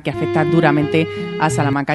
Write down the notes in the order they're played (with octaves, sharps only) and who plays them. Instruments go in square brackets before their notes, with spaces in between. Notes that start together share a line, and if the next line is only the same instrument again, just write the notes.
[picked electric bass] G#2 [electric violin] F4
[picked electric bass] F3 G#3
[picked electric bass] G#2 [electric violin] G#4
[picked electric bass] F3 G#3
B2